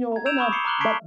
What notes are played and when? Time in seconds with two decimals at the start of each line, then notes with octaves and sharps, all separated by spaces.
0.12 A#5 G#6
0.26 E6 G6 G#6 D7 E7 F7
0.38 B5 C#6 D#6
0.51 D6 D#6 C7 C#7 G7
0.65 A#5 D6 F6 F#6 F#7 G7
0.80 A5 C#6 G#6 B6 C7 D7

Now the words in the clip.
niyo ako na, but